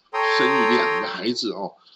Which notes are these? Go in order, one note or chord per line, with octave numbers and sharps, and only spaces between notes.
A4 C#5 G5 A#5 C6 D#6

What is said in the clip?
生育两个孩子哦，